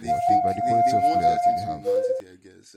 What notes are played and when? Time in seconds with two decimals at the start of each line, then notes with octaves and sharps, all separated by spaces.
0.08 F5
0.26 F#5
0.42 F5
1.86 B4
1.96 C5